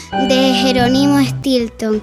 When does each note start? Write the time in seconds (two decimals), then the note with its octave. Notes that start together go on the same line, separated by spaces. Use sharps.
0.13 G3 G5 F#6
0.78 C3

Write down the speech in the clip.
de Jerónimo Stilton.